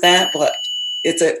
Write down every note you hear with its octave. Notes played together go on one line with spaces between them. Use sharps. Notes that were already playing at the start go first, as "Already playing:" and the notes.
F#7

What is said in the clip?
that but it's a